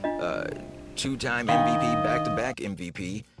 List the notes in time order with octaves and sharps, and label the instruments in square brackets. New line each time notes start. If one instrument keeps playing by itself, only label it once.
[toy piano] D4 F4 D#5
[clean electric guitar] D#3 [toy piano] D4 G5 B5 [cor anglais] D#5 [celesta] F5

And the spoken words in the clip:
uh, two time MVP, back to back MVP,